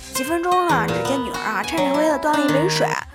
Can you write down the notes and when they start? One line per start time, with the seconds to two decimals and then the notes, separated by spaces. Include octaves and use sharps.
0.15 C5
0.51 D#5
0.69 E2
0.88 A#2
1.05 B3
1.34 F#4
1.64 G#5
1.77 F#3
1.94 E4
2.33 D4
2.48 D#3
2.75 B5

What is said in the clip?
几分钟呢，只见女儿啊颤颤巍巍的端了一杯水，